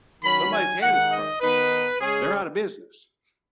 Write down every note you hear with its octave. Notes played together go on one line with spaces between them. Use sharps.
D#3 F#3 C#4 B5
G#5
D#3 G#3 D#4 F#5
D#5
D#3 B3 D#4 B4
C#3 G#3 C#4 G#4